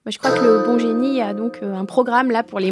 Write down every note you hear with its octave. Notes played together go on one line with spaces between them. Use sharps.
F3 D#4 A4 B4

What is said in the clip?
Bah, Je crois que le bon génie a donc euh, un programme là pour les